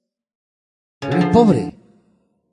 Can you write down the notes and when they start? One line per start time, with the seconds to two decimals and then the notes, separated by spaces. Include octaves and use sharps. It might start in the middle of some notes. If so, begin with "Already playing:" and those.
1.02 C#3
1.11 D3
1.21 F3